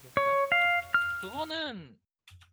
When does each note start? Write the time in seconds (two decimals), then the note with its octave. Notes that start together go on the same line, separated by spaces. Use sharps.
0.17 C#5
0.52 F5
0.94 F6